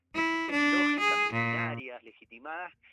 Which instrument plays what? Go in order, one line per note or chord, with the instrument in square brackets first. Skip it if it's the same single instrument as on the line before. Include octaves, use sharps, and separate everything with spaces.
[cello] E4
D4
G#4
A#2